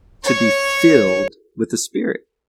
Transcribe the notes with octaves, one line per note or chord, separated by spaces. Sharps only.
C#5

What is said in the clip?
to be filled with the Spirit?